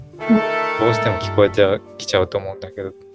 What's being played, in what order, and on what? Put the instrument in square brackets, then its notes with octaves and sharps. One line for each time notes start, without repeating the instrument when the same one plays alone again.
[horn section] D#3 A3 A4